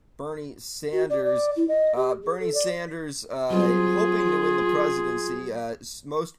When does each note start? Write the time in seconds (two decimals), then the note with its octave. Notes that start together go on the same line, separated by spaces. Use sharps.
0.92 F#4
1.10 D5
1.25 D5
1.56 E4
1.68 D#5
1.96 G4
2.23 G#4
2.39 A4
2.54 D5
3.50 F#3 G3 C4 F4 G#4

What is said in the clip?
Bernie Sanders. Uh, Bernie Sanders hoping to win the presidency. Most